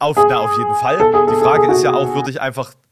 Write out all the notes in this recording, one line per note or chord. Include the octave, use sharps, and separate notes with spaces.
G#4
A4
G#4
A4
A4
G#4
F#4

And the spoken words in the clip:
Auf, na, auf jeden Fall. Die Frage ist ja auch, würde ich einfach